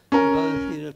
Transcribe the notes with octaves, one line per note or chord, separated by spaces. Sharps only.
C#4 A#4